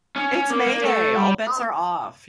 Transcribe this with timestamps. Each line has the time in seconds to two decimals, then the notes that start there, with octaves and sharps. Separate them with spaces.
0.16 C#4
0.33 C#4
0.50 A#3
0.67 A#3
0.83 A3
1.16 G3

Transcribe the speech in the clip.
it's Mayday. All bets All- are off.